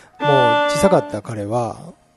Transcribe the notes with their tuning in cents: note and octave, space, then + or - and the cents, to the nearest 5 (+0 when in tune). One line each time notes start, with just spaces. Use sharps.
D4 -5 A5 +0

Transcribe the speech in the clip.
もう小さかった彼は、